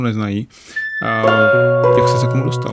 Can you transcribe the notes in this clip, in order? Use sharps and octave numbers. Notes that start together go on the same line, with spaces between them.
A6
C#5 F5
B2
B4